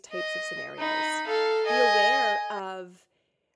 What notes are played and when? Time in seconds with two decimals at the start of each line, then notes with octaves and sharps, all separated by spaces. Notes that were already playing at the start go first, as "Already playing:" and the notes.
0.12 D#5
0.77 D#4 B5
1.27 A4 F5
1.66 D#5 G#5